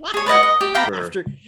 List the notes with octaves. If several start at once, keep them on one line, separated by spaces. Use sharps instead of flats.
G#4 C#5
B4 D5 D#5 F#5
D#5
G4
F5 G5 A#5 B5